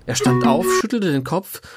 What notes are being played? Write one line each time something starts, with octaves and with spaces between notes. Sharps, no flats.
G#4
B3 F#4
A#3
F#4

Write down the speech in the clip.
Er stand auf, schüttelte den Kopf